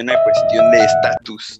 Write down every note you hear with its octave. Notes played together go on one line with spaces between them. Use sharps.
D#5
E5
D#5
E5
F#5